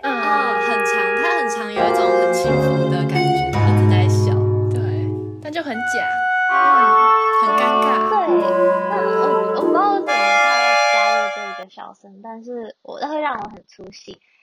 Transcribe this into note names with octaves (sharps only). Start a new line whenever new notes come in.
G4 G#4 A#4 G#5
F3 A#3 F#4 G4 C5 F5 G#5
D2 C#3
F4 F#5
G#2 B2
F#5
C#4 F4 G4 C#6
A4
A3 D4 F#4 D5
F#3 G#3 F4 D5 B5
C#5 B5 C6
G4 A4 G#6
D#4 F4 G4 A#4 D#5
D5 F5 G#5